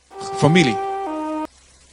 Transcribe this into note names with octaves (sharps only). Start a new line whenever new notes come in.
G4
D#4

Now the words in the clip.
familie.